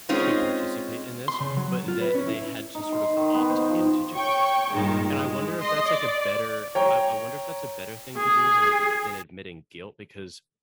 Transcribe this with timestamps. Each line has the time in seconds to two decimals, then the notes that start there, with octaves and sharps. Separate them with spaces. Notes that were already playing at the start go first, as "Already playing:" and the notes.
0.09 G#3 C4 C#4 D#4 F4
1.28 C6
1.40 C#3
1.57 F#3
1.72 F#3
1.88 F4
2.01 B4
2.15 C#4
2.27 E4
2.75 D#4
2.92 C6
3.17 D#3
3.34 B3
3.50 C5
3.70 F3
4.14 C#5 G5 C#6
4.71 G2 A#2 D#3 G#3
5.07 G#3
5.60 D#5 C6
5.89 D5
6.75 C#5 G5 A#5
8.17 G#4